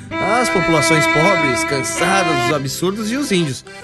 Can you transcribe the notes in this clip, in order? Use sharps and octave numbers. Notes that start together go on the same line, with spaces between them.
E4
F4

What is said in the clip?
as populações pobres, cansadas dos absurdos e os índios,